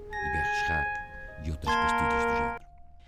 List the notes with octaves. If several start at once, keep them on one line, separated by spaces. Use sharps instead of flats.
G#5 A#6
A#3 A#4 A5 C6 G#6